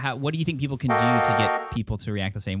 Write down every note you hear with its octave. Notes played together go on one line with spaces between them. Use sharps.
A#3 F#4 A4 D#5 F5 G5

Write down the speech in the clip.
How, what do you think people can do to get people to react the same